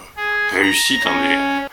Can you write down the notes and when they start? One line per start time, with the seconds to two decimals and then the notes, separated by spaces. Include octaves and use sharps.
0.17 G#4
0.62 A#5
1.04 C#4